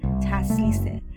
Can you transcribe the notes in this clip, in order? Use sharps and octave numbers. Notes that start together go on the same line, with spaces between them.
C2
A3
F#1